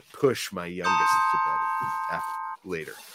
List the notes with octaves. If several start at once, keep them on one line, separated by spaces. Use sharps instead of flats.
A5 A#5 C6 D#6 G6 C#7